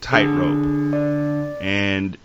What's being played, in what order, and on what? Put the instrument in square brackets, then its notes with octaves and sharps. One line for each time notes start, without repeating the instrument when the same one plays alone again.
[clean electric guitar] D3 [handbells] G#4
[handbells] D5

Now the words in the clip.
tightrope. And